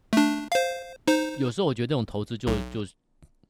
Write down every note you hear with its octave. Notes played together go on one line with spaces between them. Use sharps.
A3 D4
C5 F5
D#4 C5
B1